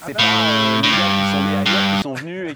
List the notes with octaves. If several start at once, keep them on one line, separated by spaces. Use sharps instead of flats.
A2
A2
G2
G2